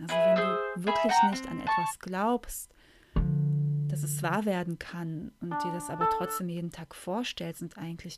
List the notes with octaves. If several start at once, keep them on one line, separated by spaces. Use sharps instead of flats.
E4 G#4 B4
G#4 C5 E6
G#4 E5 B5
F#5 G5 A#5
C4
A5 C#6
D3 F3
D4
A4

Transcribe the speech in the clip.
Also wenn du wirklich nicht an etwas glaubst, dass es wahr werden kann und dir das aber trotzdem jeden Tag vorstellst und eigentlich